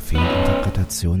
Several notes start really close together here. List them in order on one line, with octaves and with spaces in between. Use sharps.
B3 B4 D#4 C#4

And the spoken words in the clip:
Fehlinterpretation